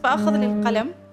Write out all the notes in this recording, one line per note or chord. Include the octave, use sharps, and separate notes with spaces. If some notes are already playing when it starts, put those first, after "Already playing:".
G#3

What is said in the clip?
فأخذ لي القلم